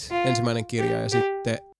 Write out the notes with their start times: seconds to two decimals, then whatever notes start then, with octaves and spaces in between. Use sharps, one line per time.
0.11 F4
0.79 G4
1.12 G4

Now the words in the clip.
ensimmäinen kirja ja sitten